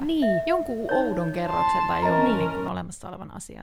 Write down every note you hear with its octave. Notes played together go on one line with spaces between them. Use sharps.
E5
D#4 C#5
A5 C6
C#4 A#4 D#5 A#5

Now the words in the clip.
Niin. Jonkun oudon kerroksen tai jonkun niin. Niin kuin olemassa olevan asian.